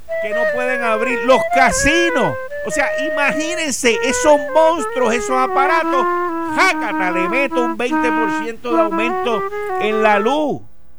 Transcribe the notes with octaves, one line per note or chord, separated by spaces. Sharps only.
E5
D#5
D5
C#5
B4
C5
A#4
E5
F5
C5
C#5
B4
C5
D5
D#5
A#4
B4
D5
C5
A4
A#4
G#4
G4
F#4
F4
E4
F4
E4
D#4
D#4
D#4
E4
F4
E4
E4
D#4
E4
E4
F#4
G#4
G4
G#4
F#4
G4
A4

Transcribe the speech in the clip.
que no pueden abrir, los casinos. O sea, imagínense esos monstruos, esos aparatos. Jácata, le meto un 20% de aumento en la luz.